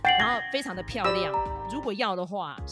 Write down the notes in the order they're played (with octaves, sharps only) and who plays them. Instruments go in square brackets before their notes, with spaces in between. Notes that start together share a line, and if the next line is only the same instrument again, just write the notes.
[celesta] F#5 C7 F#7 [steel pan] G5 [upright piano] A6
[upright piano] G#6 G7 [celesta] A#6
[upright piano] G4 D5 B5 [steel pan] E6
[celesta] A#5